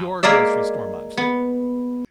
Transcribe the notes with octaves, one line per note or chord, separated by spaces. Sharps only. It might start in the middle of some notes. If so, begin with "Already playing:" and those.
G#3 A#3 A#4 D5 E5
B3